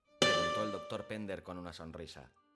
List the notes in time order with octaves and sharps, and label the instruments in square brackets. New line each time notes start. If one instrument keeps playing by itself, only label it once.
[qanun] D5